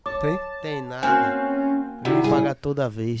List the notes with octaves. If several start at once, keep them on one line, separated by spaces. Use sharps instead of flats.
C#5 A5 D6
A#3 C4 C#4 F#4 G#5 F6 F#6
C3 D4 E4 F#4 G4
G3 G#4